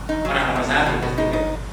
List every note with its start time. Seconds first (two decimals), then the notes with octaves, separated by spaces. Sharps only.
0.09 D#4
0.25 F#3
0.40 F#3
0.56 A2
0.71 B2
0.86 B2
1.02 B2
1.18 D#4
1.33 D#4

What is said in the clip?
orang nomor satu SDK.